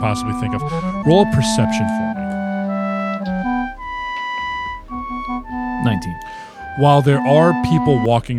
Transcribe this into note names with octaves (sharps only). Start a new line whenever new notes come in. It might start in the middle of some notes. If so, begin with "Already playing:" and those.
Already playing: B3 D6
C#6
D3
E3
F#3
G3
A3 A5
G5
G3 F#5
E5
G3
F#3 G5
B3
B5
B3 C#6
B3
B3
B3 A5
A5
G5
B3 A5
B5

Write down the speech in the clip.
possibly think of. Roll a perception for me. 19. while there are people walking